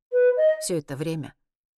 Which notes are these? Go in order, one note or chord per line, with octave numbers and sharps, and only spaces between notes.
B4
D#5